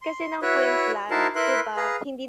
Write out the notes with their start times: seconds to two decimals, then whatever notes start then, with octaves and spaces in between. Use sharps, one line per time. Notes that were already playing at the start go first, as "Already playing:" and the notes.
0.02 C6
0.42 E4 F#4 B4 C#5 E5
1.11 D#4 E4 F#4 A#4 C5 A5
1.36 E4 A#4 B4 E5 C6 F#6
1.77 G#4 B4 F5 A#5